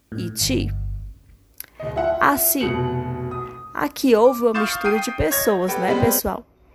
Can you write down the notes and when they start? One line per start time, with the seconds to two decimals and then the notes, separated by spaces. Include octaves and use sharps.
0.12 A2
0.41 G1
1.80 D1 D#5
1.96 E4 F4 E5 F#5
2.60 F1 B2 F#4 C#7 F#7
3.31 D#6
4.25 D6
4.54 F5 C#6 D#6 G6 A6 E7
4.85 G5 D#6 G6 C7 D#7
5.31 C#5 D#5 G#6 A#6
5.68 G4 A4 B4 G5
5.88 G3 G#3 B3 C4